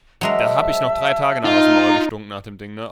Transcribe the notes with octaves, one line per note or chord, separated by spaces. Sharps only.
F#3 G#3 A#4 E5 A5 E6
D#4 F4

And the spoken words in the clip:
da habe ich noch drei Tage nach aus dem Maul gestunken nach dem Ding, ne?